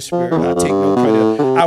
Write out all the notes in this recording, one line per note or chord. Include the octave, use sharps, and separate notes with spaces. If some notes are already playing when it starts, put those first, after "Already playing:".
F3
E3
E2
F2
F2
G2
B2
A2
D3
C3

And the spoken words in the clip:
Spirit. I take no credit. I